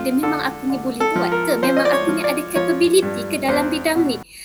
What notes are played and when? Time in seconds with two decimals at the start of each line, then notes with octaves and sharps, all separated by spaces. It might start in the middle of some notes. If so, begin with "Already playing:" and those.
Already playing: F2 F4
0.23 D3 A4
0.70 D3
1.00 A4
1.15 F3
1.32 A#4
1.62 F3 C5
1.77 D#5
1.85 D5
1.93 C#5
2.09 F3
2.24 D5
2.55 F3 C#5
3.02 G2
3.48 E2 C5
3.95 B2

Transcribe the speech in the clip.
dia memang aku ni boleh buat ke? Memang aku ni ada capability ke dalam bidang ni?